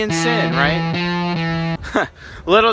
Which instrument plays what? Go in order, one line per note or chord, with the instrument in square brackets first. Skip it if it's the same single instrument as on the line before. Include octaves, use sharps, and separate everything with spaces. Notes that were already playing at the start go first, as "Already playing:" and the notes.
[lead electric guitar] E3
E3
F3
E3